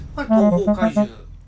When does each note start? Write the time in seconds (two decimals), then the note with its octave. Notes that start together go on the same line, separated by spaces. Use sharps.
0.29 A3
0.40 G#3
0.51 F3
0.67 G#3
0.81 A3
0.96 G#3